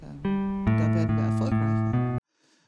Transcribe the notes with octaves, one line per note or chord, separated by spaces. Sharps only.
G3
A2
A2
A2
B2